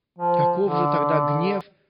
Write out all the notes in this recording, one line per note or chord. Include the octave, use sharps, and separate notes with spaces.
F3
D3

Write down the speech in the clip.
Каков же тогда гнев